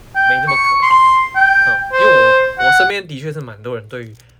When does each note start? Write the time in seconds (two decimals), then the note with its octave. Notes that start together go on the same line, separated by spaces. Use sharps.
0.15 G5
0.48 C#6
0.82 C6
1.36 G5
1.93 C5
2.59 F#5